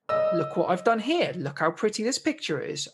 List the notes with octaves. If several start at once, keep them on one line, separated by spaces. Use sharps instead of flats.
D#5 E6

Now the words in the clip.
look what I've done here, look how pretty this picture is.